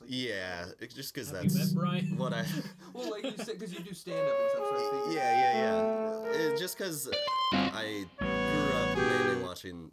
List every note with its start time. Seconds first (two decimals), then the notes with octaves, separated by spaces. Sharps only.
1.43 C3 D#3 F#3 G3
4.11 C#5
4.62 G#4
5.17 G5
5.56 A3
6.25 A#4
7.13 D5
7.27 C6
7.53 G1 C4 F#4 G#4 F5
8.21 A1 G3 B3 C#5
8.95 B2 G4 G#4